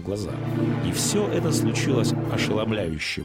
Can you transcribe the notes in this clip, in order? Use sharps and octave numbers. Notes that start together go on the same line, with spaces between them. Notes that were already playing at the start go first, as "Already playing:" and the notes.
E2 A#2 D3 E3